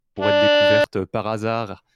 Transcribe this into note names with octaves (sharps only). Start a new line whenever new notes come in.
D4